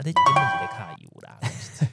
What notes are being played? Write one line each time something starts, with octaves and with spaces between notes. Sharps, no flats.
B5
C#6
G5